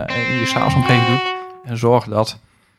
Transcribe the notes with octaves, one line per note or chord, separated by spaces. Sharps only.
C4
F#4